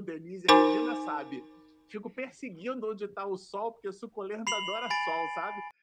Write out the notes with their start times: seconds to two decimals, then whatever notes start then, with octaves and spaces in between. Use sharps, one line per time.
0.48 D#4 A#4 C5 G#5 B5 D6
4.47 B5 C7 F7 F#7
4.90 G#5 B5 A6 D7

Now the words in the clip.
Denise Regina sabe. Fico perseguindo onde está o sol, porque suculenta adora sol, sabe?